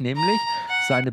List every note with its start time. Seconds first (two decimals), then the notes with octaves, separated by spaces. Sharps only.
0.17 A#5
0.69 F#5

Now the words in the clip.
nämlich seine